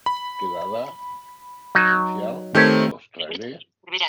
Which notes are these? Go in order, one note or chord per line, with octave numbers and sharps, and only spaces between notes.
B5
F#3 D#4
D#3 A3 C4 G4 C#5